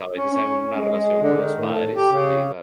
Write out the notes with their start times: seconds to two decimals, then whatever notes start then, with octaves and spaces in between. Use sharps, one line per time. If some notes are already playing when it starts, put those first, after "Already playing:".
0.15 C#4
0.33 C#4
0.62 C#4
0.77 G#3
0.91 G#3
1.22 D3
1.36 D#3
1.59 A2
1.73 A4
1.94 G4
2.13 C#3